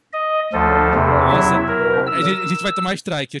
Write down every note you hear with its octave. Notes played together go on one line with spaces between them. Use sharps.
D#5
D2 F3 A4
E2 C3
F#3 E4 E5
A#4
E6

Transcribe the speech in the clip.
Chama a galera Nossa, de volta. A gente, a gente vai tomar strike.